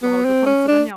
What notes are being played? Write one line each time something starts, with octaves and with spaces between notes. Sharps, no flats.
B3
C4
C#4
D4